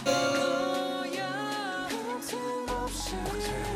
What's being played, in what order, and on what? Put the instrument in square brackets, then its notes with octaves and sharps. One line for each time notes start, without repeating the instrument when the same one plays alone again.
[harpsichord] C#4 F4 C5 D5